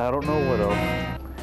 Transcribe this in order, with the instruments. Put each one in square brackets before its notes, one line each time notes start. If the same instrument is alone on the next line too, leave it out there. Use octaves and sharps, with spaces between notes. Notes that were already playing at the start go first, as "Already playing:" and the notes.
[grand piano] F2 A#2 [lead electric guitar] A#4 C6
[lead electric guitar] B2 F#3 [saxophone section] B3 C4 D#4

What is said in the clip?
I don't know what else.